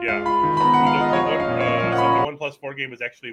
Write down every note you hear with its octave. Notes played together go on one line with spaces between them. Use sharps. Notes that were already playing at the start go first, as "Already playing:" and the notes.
Already playing: F4
G#3 F5
F4 B5
D#3
B5
B3 A#5
F#5
G#3
F5
F4 D#5
D#5
F3 C#5
D#5
C#4
F5
A#2
C#5
A#3 D#5
F5
F3
F#5
B5
C#4 A#5